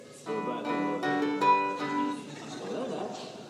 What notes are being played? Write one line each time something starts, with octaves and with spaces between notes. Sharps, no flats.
E3 B3 D4
E3 B3 D4
D3 G3 D4 F#4
A4
D3 G3 D4 B4
D3 G3 B3 D4